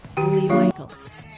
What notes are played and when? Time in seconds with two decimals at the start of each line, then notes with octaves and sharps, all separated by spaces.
0.17 D#3 G4 G5
0.50 F#3 A#3 D4 F4 F5